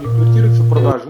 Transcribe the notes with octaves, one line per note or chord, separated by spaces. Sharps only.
A#2
C#4 F#4 A4 B4